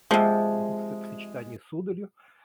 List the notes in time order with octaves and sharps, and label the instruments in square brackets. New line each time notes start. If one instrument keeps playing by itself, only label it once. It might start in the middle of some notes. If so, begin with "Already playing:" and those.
[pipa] C3 F3 [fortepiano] G#3